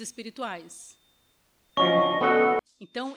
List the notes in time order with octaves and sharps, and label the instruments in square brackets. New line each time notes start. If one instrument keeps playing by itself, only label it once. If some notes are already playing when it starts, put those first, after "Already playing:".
[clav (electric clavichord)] F3 F#3 C#4 [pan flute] D#5 [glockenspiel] C#6
[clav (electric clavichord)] D4
[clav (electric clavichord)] B3 C#4 F#4 [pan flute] A4